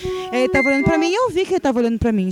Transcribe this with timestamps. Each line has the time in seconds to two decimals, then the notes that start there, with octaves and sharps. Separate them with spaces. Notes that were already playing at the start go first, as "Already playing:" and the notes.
0.03 F#4
0.55 C7
0.81 E4 G4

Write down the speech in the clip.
Ele tava olhando pra mim e eu vi que ele tava olhando pra mim.